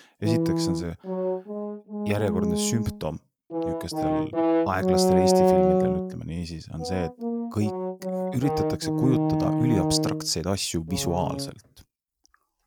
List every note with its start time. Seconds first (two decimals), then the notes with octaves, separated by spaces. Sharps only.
0.23 E3
1.06 F#3
1.46 G#3
1.88 G#3
3.51 E3
3.92 D#3
4.34 E3
4.74 F#3
6.79 B3
7.20 A#3
7.61 F#3
8.02 F#3
8.42 D#3
8.84 D#3
10.89 C#3